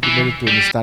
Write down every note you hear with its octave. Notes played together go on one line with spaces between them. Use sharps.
E3
G3